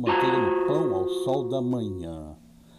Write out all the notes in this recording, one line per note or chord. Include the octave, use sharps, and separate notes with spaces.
F4 F#4 C5 A5 A#5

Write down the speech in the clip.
manteiga no pão ao sol da manhã.